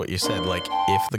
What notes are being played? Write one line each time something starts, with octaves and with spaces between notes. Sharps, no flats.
A#3 D4 C#5 C6
G5 A5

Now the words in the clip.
what you said, like if the